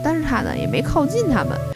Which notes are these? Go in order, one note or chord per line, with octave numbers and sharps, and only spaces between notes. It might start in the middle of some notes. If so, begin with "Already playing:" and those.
Already playing: B2 E5
E2
D3
E2 D5
E2 C#5